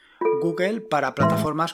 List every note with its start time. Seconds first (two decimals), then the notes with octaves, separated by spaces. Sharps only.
0.21 F4 A4
1.20 A2 E3 G#3 B4 E5 C6